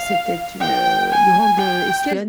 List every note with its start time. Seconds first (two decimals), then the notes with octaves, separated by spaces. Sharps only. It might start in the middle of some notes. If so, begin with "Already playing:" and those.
Already playing: F5
0.61 G5
1.10 G#5
1.58 G5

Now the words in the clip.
C'était une euh, grande espionne.